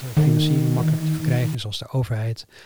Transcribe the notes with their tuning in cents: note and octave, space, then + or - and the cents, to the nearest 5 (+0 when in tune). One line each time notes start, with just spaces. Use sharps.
D#3 -25
D#3 +30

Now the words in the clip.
er financiering makkelijker te verkrijgen is als de overheid